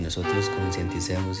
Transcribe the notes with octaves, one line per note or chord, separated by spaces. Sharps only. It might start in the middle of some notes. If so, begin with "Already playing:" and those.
B3 G4
D3